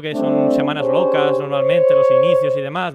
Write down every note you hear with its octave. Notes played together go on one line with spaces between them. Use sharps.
G3 A3 C4 D4
C#4 D4 G4 G#4 C5 C#5
C5 C#5